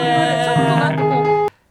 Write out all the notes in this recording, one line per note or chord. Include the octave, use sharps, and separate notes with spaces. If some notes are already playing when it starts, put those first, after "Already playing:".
Already playing: C3 D#3
E4
C3 D#3
G#4
G#4
G#4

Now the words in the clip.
ちょっとなんかこう